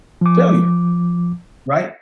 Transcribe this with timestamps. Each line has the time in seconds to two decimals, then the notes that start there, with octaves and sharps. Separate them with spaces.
0.21 F3 D6